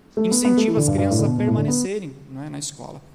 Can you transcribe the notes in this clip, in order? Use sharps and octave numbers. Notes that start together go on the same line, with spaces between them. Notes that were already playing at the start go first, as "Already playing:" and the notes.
A3
B3
B3
A3
E3
D3
G2
G2
A2
D3
B2
B2
A2
D3
B3